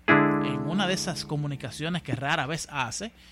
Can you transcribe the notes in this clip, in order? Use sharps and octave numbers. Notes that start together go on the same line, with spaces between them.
D3 G#3 D4 E4 G#4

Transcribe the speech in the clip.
en una de esas comunicaciones que rara vez hace,